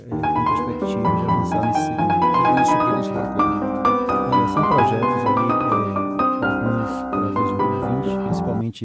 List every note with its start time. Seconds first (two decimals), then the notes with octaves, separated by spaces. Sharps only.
0.12 D#2
0.23 G#5
0.35 D#2 B5
0.46 C6
0.58 B3
0.82 G3
1.05 F2 B5
1.28 F2 B5
1.52 D#4 G#5
1.63 G#5
1.75 D#3 G5
1.98 F3 G#5
2.10 G#5
2.22 B3 B5
2.34 C6
2.45 D#4 G#5
2.57 G#5
2.68 D#4 B5
2.80 D#6
2.91 G3
3.15 C2
3.39 G#2 D6
3.62 C4
3.85 B3 D6
4.09 C2 D#6
4.32 G2 B5
4.55 G#3 D6
4.63 C6
4.71 B5
4.78 C3 G#5
5.02 B3 C6
5.26 C4 B5
5.37 D6
5.49 D#4 D#6
5.60 D#6
5.72 G3 D6
5.96 D4 D6
6.19 C4 D#6
6.42 C2 F6
6.66 C4
6.89 C4
7.12 G2 D#6
7.36 B3 C6
7.59 C3 B5
7.82 C2
8.06 G3
8.30 F2